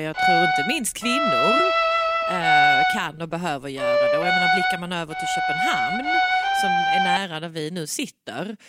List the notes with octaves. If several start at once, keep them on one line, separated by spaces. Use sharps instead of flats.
F#5
E5
F#5
D5
F#5
F#5
F#5
G5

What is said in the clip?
Jag tror inte minst kvinnor eh, kan och behöver göra det. Och jag menar, blickar man över till Köpenhamn som är nära där vi nu sitter